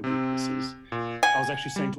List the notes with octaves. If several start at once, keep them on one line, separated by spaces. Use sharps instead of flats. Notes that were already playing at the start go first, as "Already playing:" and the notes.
C3 C4
A#2
F#5 G#5
G3